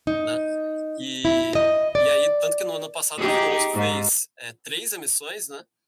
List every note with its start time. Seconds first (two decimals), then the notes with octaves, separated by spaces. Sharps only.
0.07 D#4
1.25 E4
1.55 D#5
1.95 D5
3.17 D#4 G4 G#4
3.74 G#2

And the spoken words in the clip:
né? E, e aí, tanto que no ano passado o Juro 11 fez é, três emissões, né?